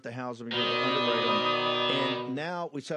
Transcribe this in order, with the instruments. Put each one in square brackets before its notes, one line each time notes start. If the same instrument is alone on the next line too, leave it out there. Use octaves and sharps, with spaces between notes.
[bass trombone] B2 [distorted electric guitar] D#3 [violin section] A#4 C5 D#6 [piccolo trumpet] D5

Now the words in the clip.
to have to house them. You're going to have to underwrite them. And now we set